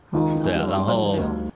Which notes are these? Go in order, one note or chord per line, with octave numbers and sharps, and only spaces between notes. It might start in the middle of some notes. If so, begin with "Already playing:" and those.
C#2 D#4 F4
E3
G3
G3
F3
D2